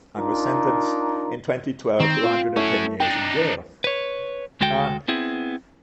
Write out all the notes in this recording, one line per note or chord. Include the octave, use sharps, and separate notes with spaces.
D4 D#4 F4 A#4
D#3 C4
F4
A3 C#4 E4 F#4 C#5
D4 D#4 G5
B4 C#5
D2 G#3 F#4 A4 G5
B3 C4 E4 G#4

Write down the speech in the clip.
and was sentenced in 2012 to 110 years in jail. Uh,